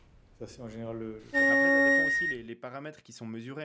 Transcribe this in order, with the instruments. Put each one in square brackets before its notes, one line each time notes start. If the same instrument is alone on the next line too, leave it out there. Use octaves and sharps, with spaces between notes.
[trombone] C#4 [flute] A#6